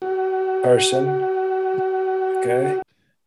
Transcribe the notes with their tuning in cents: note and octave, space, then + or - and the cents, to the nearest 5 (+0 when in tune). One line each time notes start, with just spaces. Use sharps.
F#4 +35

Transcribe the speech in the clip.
person, okay,